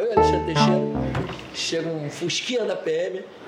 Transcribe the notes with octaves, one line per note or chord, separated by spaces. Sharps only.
D#2 A4
D3 A3
C2